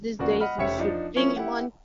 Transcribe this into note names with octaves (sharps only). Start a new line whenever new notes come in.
D#1 C#3 F3 A#3 F#4 D5
D#5 F#5 B5 F6
F1 C#3 G4 C#5 E5 C#7
F3 D4 D#4
F3 A#3 C#4 E4 C#5
E4 G4 F#5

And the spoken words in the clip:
these days we should bring him on